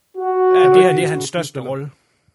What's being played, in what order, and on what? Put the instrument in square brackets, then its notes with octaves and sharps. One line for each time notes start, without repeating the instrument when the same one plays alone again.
[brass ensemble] F#4